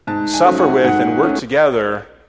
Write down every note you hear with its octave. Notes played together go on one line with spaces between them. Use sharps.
G#2 A5
G#5
F#3 A3 C#4
F#5
G#2 F#5
A3 C#4